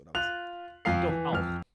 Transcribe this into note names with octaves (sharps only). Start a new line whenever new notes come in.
F4 F#6 F7
F2 F3 F5 C7
E3
F2 F6